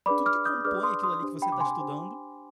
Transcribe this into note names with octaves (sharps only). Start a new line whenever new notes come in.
D4 G#4 B4 D5 B5 D6
D6 F6
D#6 G6
D4 G#4 B4 D5 D6 F6
C6 D#6
C6 D#6
D4 G4 C5
G5 B5
D6
G#5 C6
D4 G4 C5